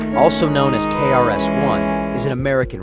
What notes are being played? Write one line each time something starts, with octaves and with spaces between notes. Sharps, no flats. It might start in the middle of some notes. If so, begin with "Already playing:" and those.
Already playing: D#3 A3
C#4 C#5
D#3 G#3 D#4
B4
E3 G#3 C#4